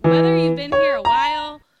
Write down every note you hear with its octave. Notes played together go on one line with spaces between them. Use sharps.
E3
C#5
A#5